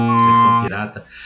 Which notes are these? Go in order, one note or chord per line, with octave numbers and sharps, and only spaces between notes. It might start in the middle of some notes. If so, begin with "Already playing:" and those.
Already playing: A#2
C#6
C6